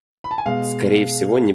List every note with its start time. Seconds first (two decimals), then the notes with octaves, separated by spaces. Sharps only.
0.24 B5
0.31 A5
0.38 G#5
0.46 B2 G#3 F5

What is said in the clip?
скорее всего, не